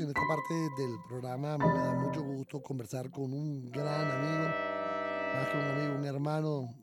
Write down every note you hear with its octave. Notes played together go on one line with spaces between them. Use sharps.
B5 C6 B6
F1 D#5 B5 A6
G2 D#4 D5 E5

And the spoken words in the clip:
en esta parte del programa a mí me da mucho gusto conversar con un gran amigo, más que un amigo, un hermano